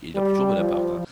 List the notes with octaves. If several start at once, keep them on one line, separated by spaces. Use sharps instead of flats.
G3
F3